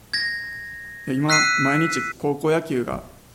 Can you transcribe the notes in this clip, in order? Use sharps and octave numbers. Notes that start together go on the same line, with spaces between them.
G#6 A#6
E6 F#6 B6 C7 D#7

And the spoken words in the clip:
今毎日高校野球が